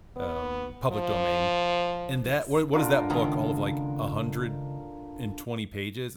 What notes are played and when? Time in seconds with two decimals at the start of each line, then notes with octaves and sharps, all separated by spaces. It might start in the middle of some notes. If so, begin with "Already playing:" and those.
0.16 B3
0.92 F3
2.73 D3 F4 A#4
3.10 C#2 D#3 A#5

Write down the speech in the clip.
um, public domain. And that what what is that book? All of like a hundred and twenty pages.